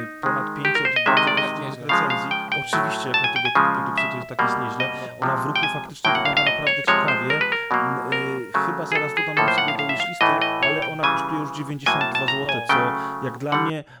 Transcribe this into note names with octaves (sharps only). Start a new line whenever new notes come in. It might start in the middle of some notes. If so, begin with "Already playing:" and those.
Already playing: D#4
D#3 G#3
G4
A#4
C5
D#5
C3 D#3 G#3 E5
D#5
D5
D#5
C#3 F3 G#3 F5
F5
G5
G5
A2 F#3 A3
A5
G#5
G5
G#5
C#3 F3 G#3
E5
B2 G3 A#3
D#5
C3 F3 G#3
G5
G#5
A2 F#3 A#3 G5
F#5
F5
F5
D#5
C#5
C3 F3 G#3 C#5
C5
A#4
B4
A#4
B2 F#3 A#3
A#4
C#3 F#3 A3
G#4
A4
G#4
A2 F3 A#3 A4
C5
F#5
F5
F5
E5
F5
A2 E3 A3 D#5
D#5
C#5
G5
C#3 E3 G3 G#5
A2 F#3 A#3 G#5
A5
A5
A#5
G#5
C#3 F#3 A3 G5
D3 G3 F#5